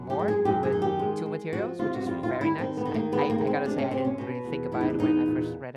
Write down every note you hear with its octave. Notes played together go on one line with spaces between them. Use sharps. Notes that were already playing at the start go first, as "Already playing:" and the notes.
Already playing: F#2
G4
G#3
G#4
F#2 G4
G#4
D#3
G4
G#3
G#3
F3 F#4
C3 F4
F#4
G3 F4
F4
G2
E4
D#3 C4
B3
D#3
A#3
G#3 B3
A#3
G#3
C4
C3 D4
C#4
C3 C4
C#4
B2
E2
E2 E4
D#4
D4
E2 D#4
A#2